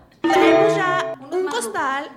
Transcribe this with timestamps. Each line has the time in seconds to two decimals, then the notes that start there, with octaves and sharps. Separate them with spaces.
0.24 E4
0.30 G5
0.36 F#4
0.41 A4
0.47 E5